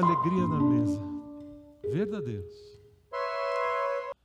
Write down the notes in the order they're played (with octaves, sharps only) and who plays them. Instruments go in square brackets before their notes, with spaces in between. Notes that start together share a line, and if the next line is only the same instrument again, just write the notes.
[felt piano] B5 C6
A#1
D4
G#4
[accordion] B4 C#5 [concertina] E5 C6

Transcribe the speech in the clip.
alegria na mesa, verdadeiros.